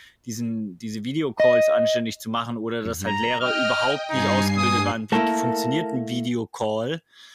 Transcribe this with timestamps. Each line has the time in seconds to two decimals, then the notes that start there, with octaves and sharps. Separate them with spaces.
1.40 D#5
3.07 A#5
3.41 D#5 G5 F6
4.10 G2 D#4 G#5 C7
4.57 D#6
5.12 A3 A#3 E4 A#4 A5